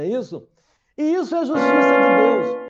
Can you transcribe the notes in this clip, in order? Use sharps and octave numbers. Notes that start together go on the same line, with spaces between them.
E3 A#3 B3 C#4 D4 F4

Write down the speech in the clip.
é isso? E isso é a justiça de Deus.